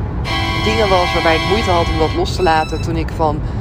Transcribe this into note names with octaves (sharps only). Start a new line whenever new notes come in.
E4 F#5 G5 C6 C#6
E6